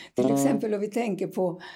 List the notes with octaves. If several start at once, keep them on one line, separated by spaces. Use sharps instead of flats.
B2
C3
C#3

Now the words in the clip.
Till exempel om vi tänker på,